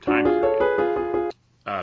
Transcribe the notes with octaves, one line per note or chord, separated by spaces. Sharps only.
D4 F#4
F4 G#4
A4 C#5
G#4 B4
F4 G#4
F4 G#4
F4 G#4